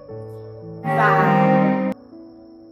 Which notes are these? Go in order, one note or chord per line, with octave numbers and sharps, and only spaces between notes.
D#3 A#3 C#4 G4
G3 C4 D#4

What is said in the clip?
Và